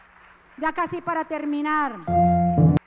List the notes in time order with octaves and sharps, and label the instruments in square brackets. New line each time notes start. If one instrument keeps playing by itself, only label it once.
[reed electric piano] F2 F3 F5
F2 D3 E3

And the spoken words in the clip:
Ya casi para terminar.